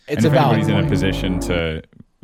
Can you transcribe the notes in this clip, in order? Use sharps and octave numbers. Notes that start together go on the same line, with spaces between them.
D3 E3
G1 C#4